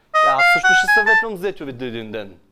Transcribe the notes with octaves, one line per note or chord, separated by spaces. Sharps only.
D#5
F5
F#5
G#5
A5